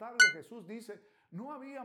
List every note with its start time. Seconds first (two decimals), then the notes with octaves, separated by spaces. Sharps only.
0.20 F#6 C7